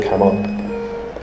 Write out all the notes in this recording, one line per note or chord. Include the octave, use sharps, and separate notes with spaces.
G#3
A#4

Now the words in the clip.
Kamal.